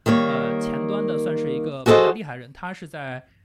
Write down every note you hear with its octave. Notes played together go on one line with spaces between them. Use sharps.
D#3 G3 A#3 C#5
F#4 G#4 A4 B4 C5 D#5